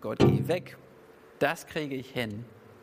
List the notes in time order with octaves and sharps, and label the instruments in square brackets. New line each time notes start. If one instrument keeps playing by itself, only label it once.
[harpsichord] C2 G2 A#2 D3 A#3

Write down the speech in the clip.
Gott, geh weg, das kriege ich hin,